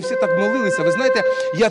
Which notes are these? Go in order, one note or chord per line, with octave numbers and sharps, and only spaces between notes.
C5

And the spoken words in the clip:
всі так молилися. Ви знаєте, я